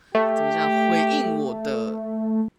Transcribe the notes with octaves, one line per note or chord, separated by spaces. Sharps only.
A3 G4